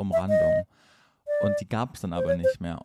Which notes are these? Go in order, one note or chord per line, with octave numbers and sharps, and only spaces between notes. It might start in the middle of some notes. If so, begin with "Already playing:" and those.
E5
D#5
D5
C5
C#5
C5